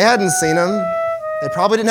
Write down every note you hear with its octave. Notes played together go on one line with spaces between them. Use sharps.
F#5
E5
D#5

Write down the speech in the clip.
hadn't seen them. They probably didn't